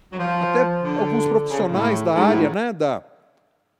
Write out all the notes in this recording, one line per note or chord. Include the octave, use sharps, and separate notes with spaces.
F#3
F3
D3
C#3
A2
G#2
A2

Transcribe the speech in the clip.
até alguns profissionais da área né, da,